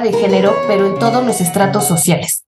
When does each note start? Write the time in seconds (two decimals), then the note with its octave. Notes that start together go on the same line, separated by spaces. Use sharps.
0.13 G#3 A#4
0.29 C#3 B4
0.45 E2 C#5
0.63 E2
0.79 E3
0.96 C#3
1.06 F#5
1.12 D#2 E5
1.28 D#2 F#5
1.45 F#3 F#5
1.61 C#3
1.79 F#5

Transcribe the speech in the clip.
de género, pero en todos los estratos sociales.